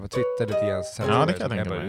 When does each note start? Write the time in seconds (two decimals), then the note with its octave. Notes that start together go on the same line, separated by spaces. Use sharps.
0.13 B4 C#5
0.48 G3 D#5
1.01 C3 C4 G#4